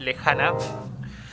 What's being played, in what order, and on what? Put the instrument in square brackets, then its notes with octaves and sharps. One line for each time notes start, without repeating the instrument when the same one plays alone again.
[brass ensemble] C2 C3 D#3 G#3 A#4 C5